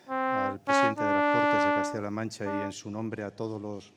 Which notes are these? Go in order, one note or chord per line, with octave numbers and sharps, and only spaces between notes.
C4
C#4
D4
D4